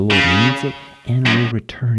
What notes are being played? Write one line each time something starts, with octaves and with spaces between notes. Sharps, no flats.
C#3
F#2